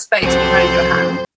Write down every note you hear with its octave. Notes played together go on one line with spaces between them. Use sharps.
C2 F2 F#3 C4 A4 C5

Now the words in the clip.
space behind your hand